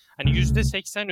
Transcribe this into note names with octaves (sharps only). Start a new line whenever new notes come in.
C2 C#3 G#3 A3